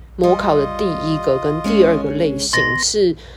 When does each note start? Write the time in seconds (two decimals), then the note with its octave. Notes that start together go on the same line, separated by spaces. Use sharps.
0.23 G3 F4 D#5
1.64 G#3 C#4 C#5
2.53 B2 C6 A6 A#6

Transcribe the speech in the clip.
魔考的第一个跟第二个类型，是